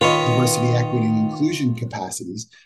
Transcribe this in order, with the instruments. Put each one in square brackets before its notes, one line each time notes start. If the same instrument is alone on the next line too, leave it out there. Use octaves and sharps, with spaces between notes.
[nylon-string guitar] D#3 B4 [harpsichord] F4 C#5 D#5